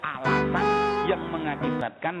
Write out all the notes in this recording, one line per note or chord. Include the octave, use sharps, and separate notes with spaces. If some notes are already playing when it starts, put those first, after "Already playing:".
D2 D3 G3 B3 B4
G#4
D#3 B3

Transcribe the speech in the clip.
alasan yang mengakibatkan